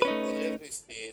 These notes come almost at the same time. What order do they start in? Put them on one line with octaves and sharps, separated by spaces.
B4 C#4 D#4 A3